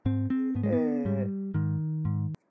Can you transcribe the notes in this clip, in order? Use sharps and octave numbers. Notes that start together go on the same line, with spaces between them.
G#2 C4
C4
G#2 B3
G#3
B3
G#2 G3
G#2 D#3
G#2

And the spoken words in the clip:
É...